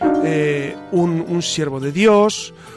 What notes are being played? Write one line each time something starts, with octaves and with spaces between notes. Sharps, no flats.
D4 D#4 F#4 F5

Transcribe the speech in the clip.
eh, un, siervo de Dios,